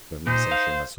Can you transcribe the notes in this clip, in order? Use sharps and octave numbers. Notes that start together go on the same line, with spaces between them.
A#2 D#4 C5
F5